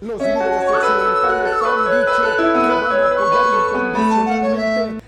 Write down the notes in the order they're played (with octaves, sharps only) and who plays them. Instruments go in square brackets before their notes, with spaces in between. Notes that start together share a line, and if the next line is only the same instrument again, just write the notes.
[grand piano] C#4 [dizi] E5
[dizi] A5
[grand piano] F#4
[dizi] A5
[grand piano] C#5 [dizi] C#6
[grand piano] A4 [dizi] F#6
[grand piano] B4 [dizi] E6
[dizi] E6
[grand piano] A4
[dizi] E6
[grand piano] F#4 [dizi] F#6
[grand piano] A4 [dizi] F#6
[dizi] E6
[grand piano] B4 [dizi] C#6
[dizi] E6
[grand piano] C#5
[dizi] F#6
[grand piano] B4 [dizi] E6
[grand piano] A4 [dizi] F#6
[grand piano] E4 [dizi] E6
[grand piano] B3 [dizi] E6
[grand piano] B4 [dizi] F#6
[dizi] E6
[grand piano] C#5
[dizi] E6
[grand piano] B4
[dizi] C#6
[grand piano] B4
A4
B3
[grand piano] A3 [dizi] B5
[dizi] A5
F#5
C#5
E5